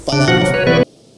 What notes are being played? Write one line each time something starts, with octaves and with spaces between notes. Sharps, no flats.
C#3 D4
B2 F3 F#4 F#5
F#3
B4 C#5
C3 E3 B3 B4 D5 C#6